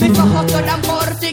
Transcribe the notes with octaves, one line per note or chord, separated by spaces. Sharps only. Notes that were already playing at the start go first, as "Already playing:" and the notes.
A#3
G#3
G3
G#3
E3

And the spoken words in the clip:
Mis ojos lloran por ti.